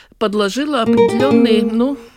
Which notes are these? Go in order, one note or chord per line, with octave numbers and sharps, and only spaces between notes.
A#3
A#4
G4
G#4
A#3